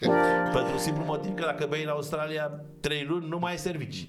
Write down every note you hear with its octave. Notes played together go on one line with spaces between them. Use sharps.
F3 A#3 D4 G4 A#4 D5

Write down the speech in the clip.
Pentru simplu motiv că dacă bei în Australia trei luni, nu mai ai servici.